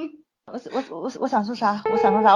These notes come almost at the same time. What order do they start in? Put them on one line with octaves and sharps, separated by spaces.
A4 A#4 G#5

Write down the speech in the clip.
我我我我想说啥？我想说啥？